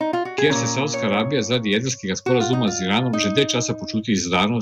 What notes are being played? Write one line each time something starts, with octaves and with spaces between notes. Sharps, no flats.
D#4
F4
F#4
G#4
A#2 F3 A#3 C#4 A#4
C#5
F#4
F4
D#4
F4
D#4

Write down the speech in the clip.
kjer se Saudska Arabija zaradi jedrskega sporazuma z Iranom že dlje časa počuti izdano